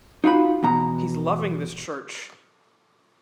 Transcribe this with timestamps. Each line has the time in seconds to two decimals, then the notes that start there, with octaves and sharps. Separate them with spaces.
0.24 D#4 F4 F#4 B5
0.63 E2 B2 A#5